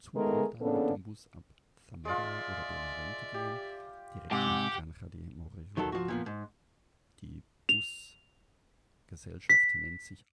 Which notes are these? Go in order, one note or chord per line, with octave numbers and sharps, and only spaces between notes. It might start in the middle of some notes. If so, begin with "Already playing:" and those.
D#3 G#3 A3 B3 G#4 A#4
E2 C#3 A#3 B3 D4 A4
G#3 F4 D5 E5
G4
G#2 C3 G4 F#5 G5
D#3 F#3 A3 A4
F3 F#4
A#2 F3 B3
G#2
F7
B6